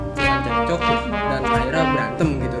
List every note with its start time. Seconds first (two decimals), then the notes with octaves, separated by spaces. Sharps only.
0.18 C#4
0.49 A#3
0.80 A#3
1.12 G#3
1.43 A#3
1.75 C4